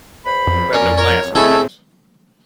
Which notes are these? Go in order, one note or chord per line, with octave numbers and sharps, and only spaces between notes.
E2 C5 B5
F2
C#4 A#4 D5
A#4 C#5
C#3 A3 C4 E4 A4 D#5 G#5 A5